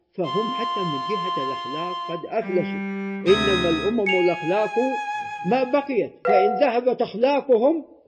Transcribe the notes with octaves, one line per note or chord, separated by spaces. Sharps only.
F4 C6
G3
D2 C3 E5 D#6 G#6
G#5 C#7 F7
B4 F5 F#5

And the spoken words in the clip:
فهم حتى من جهة الأخلاق قد أفلسوا. إنما الأمم الأخلاق ما بقيت. فإن ذهبت أخلاقهم